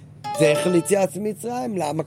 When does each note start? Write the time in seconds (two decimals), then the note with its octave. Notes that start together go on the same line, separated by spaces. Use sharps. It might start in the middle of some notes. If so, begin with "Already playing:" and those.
0.24 G#4
0.34 D5
0.45 E4
0.55 A4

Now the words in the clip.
זכר ליציאת מצרים, למה?